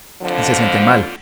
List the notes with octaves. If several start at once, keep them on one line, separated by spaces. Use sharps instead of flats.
F2 D3 F3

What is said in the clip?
se sienten mal.